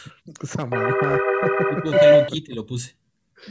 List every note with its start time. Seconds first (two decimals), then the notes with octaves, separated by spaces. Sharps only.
0.72 G4 B4 D#5
1.92 D5 F#5 B5